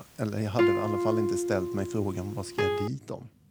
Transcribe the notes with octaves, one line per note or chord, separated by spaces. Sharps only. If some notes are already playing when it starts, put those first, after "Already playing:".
F4
G#4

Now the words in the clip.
eller jag hade i alla fall inte ställt mig frågan vad ska jag dit om?